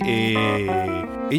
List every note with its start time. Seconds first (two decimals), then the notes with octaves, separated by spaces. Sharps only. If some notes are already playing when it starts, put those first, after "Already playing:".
0.01 G3
0.35 B3 C#4 D5 D#5 C6
0.68 F#3 F#4
0.88 E4
1.03 A#3 C4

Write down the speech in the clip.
e, e,